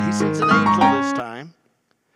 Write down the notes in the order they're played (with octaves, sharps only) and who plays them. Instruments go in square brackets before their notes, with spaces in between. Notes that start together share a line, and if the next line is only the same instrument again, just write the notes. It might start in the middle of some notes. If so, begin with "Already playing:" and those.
Already playing: [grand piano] G#2
D#3
D#6
G#2 C#6 F6
A#5 C#6
C#4 G5 A#5